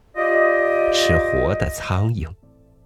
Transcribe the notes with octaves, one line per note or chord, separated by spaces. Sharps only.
F4 G4 D5 D#5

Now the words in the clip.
吃活的苍蝇。